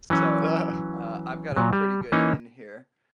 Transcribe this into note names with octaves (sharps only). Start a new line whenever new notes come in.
E3 F#3 C#4
A#2 F#3
G3
E3 A#3 C#4 D#4